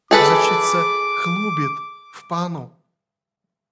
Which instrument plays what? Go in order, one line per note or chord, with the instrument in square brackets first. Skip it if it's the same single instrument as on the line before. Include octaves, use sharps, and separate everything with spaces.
[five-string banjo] G#4 A4 B4 [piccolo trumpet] D6